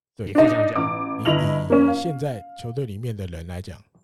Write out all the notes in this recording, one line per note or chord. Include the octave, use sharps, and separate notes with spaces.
D4 D#4
A1 D6
G1 E4 D#5 F7 F#7
A#3 C#4
F5